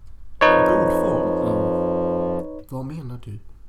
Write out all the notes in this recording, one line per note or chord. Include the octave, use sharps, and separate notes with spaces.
F2 F3 D#4 B4 C#5